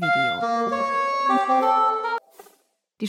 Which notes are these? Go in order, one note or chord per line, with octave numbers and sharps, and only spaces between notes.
F5
A#3
C#5
G4
C4
A4
A#4